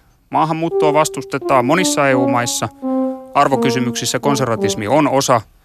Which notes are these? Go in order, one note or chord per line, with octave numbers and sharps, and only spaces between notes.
G4
F4
D4
C#4
C4
A#3
A3
G3